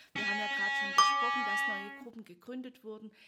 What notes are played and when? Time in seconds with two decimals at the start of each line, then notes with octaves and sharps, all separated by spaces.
0.16 C#4 G#5
0.98 D6